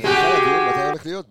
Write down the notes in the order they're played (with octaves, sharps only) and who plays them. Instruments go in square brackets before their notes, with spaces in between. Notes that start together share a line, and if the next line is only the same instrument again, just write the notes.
[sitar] G#3 F#4 G4